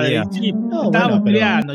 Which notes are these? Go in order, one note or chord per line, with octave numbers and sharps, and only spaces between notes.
G#3
G3
F#3
G3
A3
A#3
G#3
G3
G#3
G#3
A3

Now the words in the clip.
realidad. Sí, No, estábamos bueno, pero- peleando.